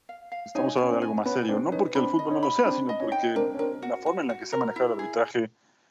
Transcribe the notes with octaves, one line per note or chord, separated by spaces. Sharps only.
F5
F5
C#4 D#4 G#5
G#5
C#4
C4 D4
G#5
B3 C#4 D#5
C4 D4 B4
C#4 D#4 B4
C4 D4 B5
D#5
C#4 D#4
B5
C4 D4 B5
D#5
C#4 D#4
G5
C4 D4 A#4
C#4
C4 D4 A#4
F#4
F#4
F#4
A#4
E4
G#4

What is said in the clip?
estamos hablando de algo más serio. No porque el fútbol no lo sea, sino porque la forma en la que se ha manejado el arbitraje